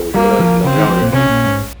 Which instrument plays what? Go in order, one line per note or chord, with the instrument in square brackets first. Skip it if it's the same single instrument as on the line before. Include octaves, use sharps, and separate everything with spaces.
[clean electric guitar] G3 [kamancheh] A#3
[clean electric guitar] F3
[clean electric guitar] C#3 [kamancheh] C4
[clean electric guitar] D#3
F3
A#2
[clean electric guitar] C3 [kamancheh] C#4
[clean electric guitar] A#2
G#2